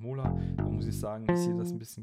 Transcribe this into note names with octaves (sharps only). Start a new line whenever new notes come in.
F1
G1
F3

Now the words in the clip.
Mola. Da muss ich sagen, ich sehe das ein bisschen